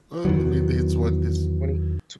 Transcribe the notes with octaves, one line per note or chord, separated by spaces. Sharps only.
E2 D#3 E3 F#3